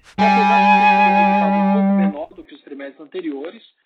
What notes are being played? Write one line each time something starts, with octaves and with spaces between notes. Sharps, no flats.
G3 G#5